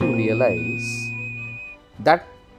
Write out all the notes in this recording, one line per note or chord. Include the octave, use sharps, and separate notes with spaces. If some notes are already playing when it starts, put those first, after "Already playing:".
A#2 C4 D#7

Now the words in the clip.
you realize that